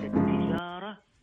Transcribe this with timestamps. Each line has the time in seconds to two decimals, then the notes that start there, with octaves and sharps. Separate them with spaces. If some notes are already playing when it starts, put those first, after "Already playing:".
Already playing: G#1
0.13 F#2 C#3 F3 G#3